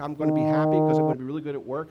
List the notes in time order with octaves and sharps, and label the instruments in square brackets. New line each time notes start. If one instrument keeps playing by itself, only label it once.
[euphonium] D#3